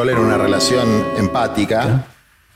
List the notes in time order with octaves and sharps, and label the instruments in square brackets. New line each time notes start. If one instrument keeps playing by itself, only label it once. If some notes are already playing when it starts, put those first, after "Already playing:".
[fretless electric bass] E2 C3 [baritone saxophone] C#4 [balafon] F4